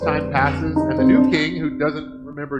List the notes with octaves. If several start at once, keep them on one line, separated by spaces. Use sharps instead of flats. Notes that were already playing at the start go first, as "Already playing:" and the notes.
Already playing: F2 D3 G#3 B4 C5 D5
F2 D3 G3
D#4
C4
D4